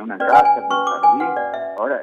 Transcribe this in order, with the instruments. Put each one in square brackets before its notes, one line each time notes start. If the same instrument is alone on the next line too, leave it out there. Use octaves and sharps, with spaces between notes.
[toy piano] C#4 F#4 B4 D5
G#5
G#5
C#4 F#4 B4 C#6
D6
G#5
C#4 F#4 B4 F#5
D5
E5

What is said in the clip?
una casa con jardín. Ahora,